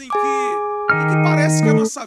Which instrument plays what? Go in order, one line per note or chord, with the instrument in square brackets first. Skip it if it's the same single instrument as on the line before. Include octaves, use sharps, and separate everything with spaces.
[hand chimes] G#4 G#5 D6
[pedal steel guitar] D#3 D#4 F6
[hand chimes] A3 A4